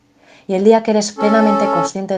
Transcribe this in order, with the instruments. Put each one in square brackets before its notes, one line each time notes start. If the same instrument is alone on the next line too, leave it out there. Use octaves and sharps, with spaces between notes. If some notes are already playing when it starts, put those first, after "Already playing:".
[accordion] C#4 A4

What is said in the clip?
Y el día que eres plenamente consciente